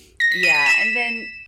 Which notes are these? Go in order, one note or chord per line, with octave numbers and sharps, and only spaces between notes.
A#6
B6
D#7
B6
E7